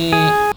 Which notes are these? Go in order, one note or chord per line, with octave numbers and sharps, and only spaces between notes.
G#4